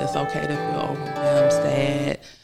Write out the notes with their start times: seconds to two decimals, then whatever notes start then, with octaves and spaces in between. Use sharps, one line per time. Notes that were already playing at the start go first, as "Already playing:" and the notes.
Already playing: G2 E3 G4
0.14 A4
0.54 A2 E3 G4
0.95 G4
1.06 E4
1.16 D4
1.26 D4
1.36 A2 E3 E4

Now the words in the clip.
It's okay to feel overwhelmed, sad,